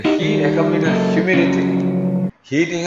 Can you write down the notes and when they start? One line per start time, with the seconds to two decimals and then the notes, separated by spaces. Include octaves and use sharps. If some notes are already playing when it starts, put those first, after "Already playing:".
0.05 D#4 E4 G4 D#5 F#5
0.19 D#3 G3
0.85 C#3 F#3 G#3 A#3 E4 A4
1.33 C#3 F3 F#3 C#4 F#4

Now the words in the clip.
heat accompanied with humidity, heating